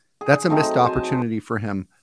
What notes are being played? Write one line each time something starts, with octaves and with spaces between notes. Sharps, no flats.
G#4
F#3 A3 C4 D#4
C5 G#5 A5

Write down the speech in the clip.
that's a missed opportunity for him.